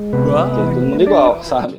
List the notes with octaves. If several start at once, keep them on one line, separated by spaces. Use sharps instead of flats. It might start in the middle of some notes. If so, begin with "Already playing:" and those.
Already playing: G#3
C3 B3 B4
C3
E3
A3
D4 D5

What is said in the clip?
Bah, é todo mundo igual, legal. sabe?